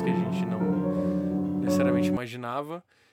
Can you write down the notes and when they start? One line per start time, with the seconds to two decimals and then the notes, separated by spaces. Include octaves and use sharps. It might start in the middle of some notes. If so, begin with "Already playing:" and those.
Already playing: F#2 C#3 F3 A4
0.23 F#2 C#3 F3
0.60 F2 D3 F#3 A#4
0.72 C5
0.83 C#5
0.95 F2 D3 F#3 D5
1.31 G2 D3 F#3
1.67 G2 D3 F#3 C#5